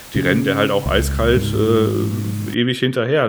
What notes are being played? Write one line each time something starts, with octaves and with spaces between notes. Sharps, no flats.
C#3
C#2
G#2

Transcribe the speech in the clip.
Die rennt der halt auch eiskalt äh, ewig hinterher.